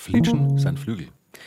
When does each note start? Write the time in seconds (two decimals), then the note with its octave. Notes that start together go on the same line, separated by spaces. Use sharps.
0.13 A#3
0.20 E3
0.27 A#3
0.33 C#3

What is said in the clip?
Flitschen sind Flügel.